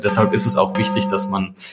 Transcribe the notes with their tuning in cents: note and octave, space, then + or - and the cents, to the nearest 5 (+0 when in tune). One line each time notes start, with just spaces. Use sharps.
G3 -35
G3 +0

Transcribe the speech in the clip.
Deshalb ist es auch wichtig, dass man